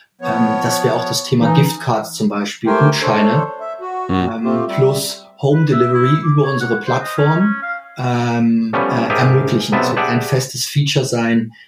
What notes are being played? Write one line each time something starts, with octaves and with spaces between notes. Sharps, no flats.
F3 B3 C#5
E3 A3 D#4
A3 G4 A#4 C5 G5 G#5
D4 A4 C5 C#5
E5
F#4
A3 C4 F4 G4
G3 E5
B4
E5
E4
D6
C#5
F#5
C5
D#5
C#4
C#4
F5
F3 G3 A3 B3 C#4
G#2 G4 G#4 A#4 E5 A5
B1 C3 B3 C4 E5 A5
G4 G#4 D5 E5 F#5 A5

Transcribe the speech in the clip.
ähm, dass wir auch das Thema Giftcards zum Beispiel, Gutscheine mhm. ähm, plus Home Delivery über unsere Plattform ähm, äh, ermöglichen. Es wird ein festes Feature sein